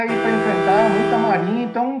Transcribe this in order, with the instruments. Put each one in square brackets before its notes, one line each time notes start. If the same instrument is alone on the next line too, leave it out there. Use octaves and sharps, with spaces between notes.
[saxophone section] E3 G4